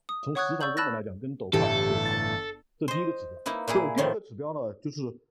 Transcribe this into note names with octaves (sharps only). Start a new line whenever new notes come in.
D#6
C#5 F#5 C#6 D#6 F#6 G#6
D5 C#6 E6 G6 F#7
A5 B5 E6 F#6 A6 A#6
G1 A2 E3 G4 A4
A6
C5 D#5
A#3 D#4 E4 B4
A#2 A#3 E4 G#4
A2 D#3 F3